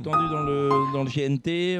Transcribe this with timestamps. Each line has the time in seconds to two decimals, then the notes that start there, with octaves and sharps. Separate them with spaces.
0.13 D#6
0.71 C6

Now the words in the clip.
attendu dans le, dans le GNT.